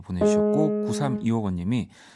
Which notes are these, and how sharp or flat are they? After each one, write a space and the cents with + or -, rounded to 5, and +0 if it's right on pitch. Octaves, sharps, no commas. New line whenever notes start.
G#3 +15